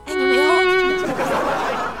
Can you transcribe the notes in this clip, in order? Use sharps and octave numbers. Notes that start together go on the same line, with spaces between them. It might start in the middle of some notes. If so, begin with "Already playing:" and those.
F#4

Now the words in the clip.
爱你们哟！